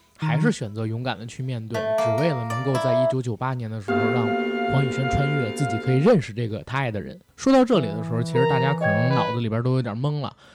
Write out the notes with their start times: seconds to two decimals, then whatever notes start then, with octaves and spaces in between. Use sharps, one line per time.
0.22 D#3
1.74 A3
1.98 A#3
2.18 A#4
2.50 D5
2.75 E4
3.88 D2 A#3 B3 G4 F5
7.74 E3
8.35 A#4 A#5
8.81 C#5 D#5 G5 G#6
9.10 B4